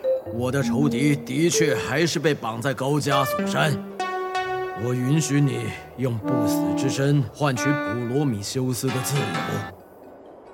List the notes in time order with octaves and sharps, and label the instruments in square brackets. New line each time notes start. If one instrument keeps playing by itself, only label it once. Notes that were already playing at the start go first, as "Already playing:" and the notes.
[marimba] C5
G2
A#3
A#4
A4
[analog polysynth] D5
G3
F#4
F#4
[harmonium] E3 D4
[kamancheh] D4
[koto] F#3 C#4 F4 G4 C#5
E3 G3 F4 G#4 G5 A5
G3 A3 C4 A4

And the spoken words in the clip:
我的仇敌的确还是被绑在高加索山。我允许你用不死之身换取普罗米修斯的自由。